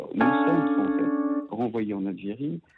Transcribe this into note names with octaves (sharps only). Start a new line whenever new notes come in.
C#4 D4 A4 F5 G#5